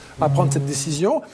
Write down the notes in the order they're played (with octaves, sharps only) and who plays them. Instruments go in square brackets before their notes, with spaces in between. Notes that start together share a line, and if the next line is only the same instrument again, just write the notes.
[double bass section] C#3